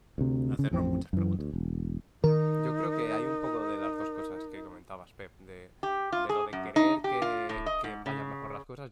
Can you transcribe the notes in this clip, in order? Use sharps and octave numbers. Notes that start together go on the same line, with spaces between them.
D2 C3
C#3
A1 F2 C4
F#2 E3
D2
E1
D#3 D#4 A#4
G4
F4
G#4
F#2
D#4
G4
F4
A2
D#5
G#2
C#3